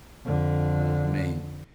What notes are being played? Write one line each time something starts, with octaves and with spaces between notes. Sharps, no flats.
F2 D3